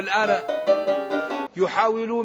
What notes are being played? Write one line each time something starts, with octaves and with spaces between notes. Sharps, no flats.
A4 F5
B4 D#5 F#5
A3 D#4 G4 D5
C#4 G4 G#4 D5
B3 D4 G4 A#4 D#5
B3 C#4 G4 G#4 A5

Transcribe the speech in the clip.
الآن يحاولوا